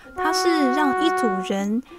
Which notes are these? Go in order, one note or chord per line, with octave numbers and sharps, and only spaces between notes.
F#4